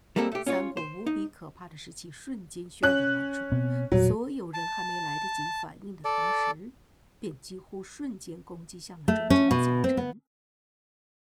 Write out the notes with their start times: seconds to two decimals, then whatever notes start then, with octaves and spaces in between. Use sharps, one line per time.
0.16 G3 G#3 A#3 C4 A4
0.32 A3 G4
0.46 C#4 F4 C#5
0.77 C5
1.06 D#4
2.83 C#4 F#6
3.52 B2 B3 C4
3.92 E1 A#2 F#3
4.54 A5
6.05 A4 D5
9.08 A3
9.30 C#4
9.51 B2
9.84 C4
9.97 B3